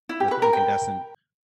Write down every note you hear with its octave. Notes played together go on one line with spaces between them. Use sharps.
E4
G4
B4
A#4
G5